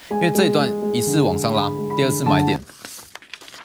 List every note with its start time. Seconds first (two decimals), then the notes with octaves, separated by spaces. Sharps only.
0.10 G#3 G#5
0.35 G#3
0.59 G#3
0.82 G#3
1.07 D3
1.30 G#3
1.54 D3 B5
1.78 G#3
1.90 B5
2.02 D3
2.26 D3 A5